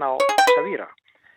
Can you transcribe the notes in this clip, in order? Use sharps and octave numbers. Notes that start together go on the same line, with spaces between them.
C#5
G#4
G5
B4